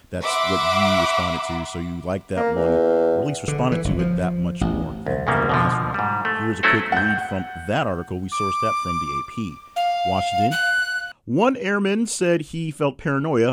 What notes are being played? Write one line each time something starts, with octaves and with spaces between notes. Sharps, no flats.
E5 F#5 B5 C6 D6 E6
A#3
E2
D3
E3
G1
F3
A1
C2
D2 G#2 C#3 G3 A#3
B2 D3 F3
G#2 G3
A3
F#3 A3 C#4 E4 F#4 C5
F#5 G6
D6
F5
F#6